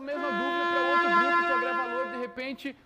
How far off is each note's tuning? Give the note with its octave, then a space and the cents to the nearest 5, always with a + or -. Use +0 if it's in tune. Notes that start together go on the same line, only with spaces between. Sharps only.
F4 -25